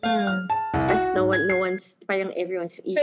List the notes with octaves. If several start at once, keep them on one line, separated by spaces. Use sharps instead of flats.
F5
F6
A5
C2
F#4
G#2
G#6
C7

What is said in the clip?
Mm. As no one, no one's, parang everyone's So eating.